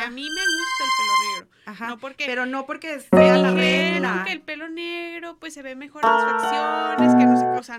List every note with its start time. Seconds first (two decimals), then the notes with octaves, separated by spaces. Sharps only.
0.21 G6
0.56 C6
3.13 F#3 D#5
6.03 A3 A#4
6.43 F#5
6.98 B2 B3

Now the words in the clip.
a mí me gusta el pelo negro. No porque Pero no porque sea la regla. que el pelo negro pues se ve mejor las facciones, que no sé, o sea,